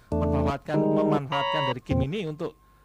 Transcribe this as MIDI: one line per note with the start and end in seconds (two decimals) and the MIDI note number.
0.12 0.50 40
0.12 0.50 57
0.12 0.50 62
0.74 1.17 51
0.74 1.17 55
0.74 1.17 56
0.74 1.17 63
1.32 1.72 73
1.32 1.72 82
1.32 1.72 83
1.91 2.03 40
1.91 2.03 46
1.91 2.03 60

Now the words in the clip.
memanfaatkan memanfaatkan dari Kim ini untuk